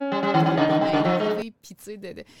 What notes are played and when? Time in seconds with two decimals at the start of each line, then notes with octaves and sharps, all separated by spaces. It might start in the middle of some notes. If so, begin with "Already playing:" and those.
Already playing: C#4
0.12 G3
0.23 G3
0.34 D#3
0.46 D#3
0.57 C#3 D#4
0.70 C#3
0.81 C3
0.93 C#3
1.05 F3
1.20 G#3